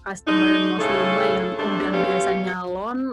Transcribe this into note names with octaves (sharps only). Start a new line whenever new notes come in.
G#3 D4 D#4
A2 C#3 A3 G#4 A4
C3 G3 A3 D4
B2 C#4 F4 G4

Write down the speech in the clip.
customer muslimah yang udah biasa nyalon